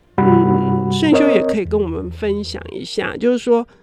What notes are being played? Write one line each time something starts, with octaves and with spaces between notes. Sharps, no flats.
G2 C3 G3 F#4 F#5 B5
C4 A#4 C#5 D#5
E2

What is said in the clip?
嗯，顺修也可以跟我们分享一下，就是说